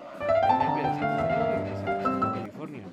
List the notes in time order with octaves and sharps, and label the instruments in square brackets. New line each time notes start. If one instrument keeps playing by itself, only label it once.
[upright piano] D5
E5
F5
G5
C4 A5
A5
D3 A#5
D3 G5
A3 F5
E2 E5
F5
A#3 E5
G2
G2
G3 F5
C4 E6
A2 E6